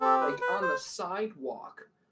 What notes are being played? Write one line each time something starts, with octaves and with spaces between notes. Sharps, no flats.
C4 G4 A4
B4
B4
C5